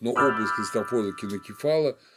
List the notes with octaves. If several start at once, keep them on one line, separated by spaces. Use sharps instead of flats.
B5 D6 E6 F6 G6 A6